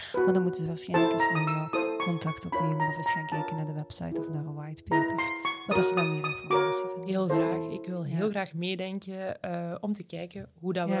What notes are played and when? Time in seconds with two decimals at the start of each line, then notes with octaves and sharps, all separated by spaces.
0.14 F#4 B4
0.94 E4 A4 C5 A5
1.20 A#5
1.35 D#6
1.47 E6
1.73 E4 A4 C5 D#6
2.00 C#6
2.27 C#6
2.52 D4 F4 A#4 C#5 B5
2.80 A#5
3.06 A#5
3.32 D4 F4 A#4 C#5 A5
4.11 E4 G#4 B4
4.91 E4 G#4 B4 A#5
5.19 C6
5.45 C#6
5.71 F#4 A#4 C#5 D#6
5.97 D#6
6.24 D#6
6.50 F#4 A#4 C#5 D6
7.30 E4 A4 C5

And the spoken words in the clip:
Maar dan moeten ze waarschijnlijk eens met jou contact opnemen of eens gaan kijken naar de website of naar een whitepaper. Wat dat ze dan meer informatie vinden. Heel graag. Ik wil heel Ja. graag meedenken eh, om te kijken hoe dat Ja.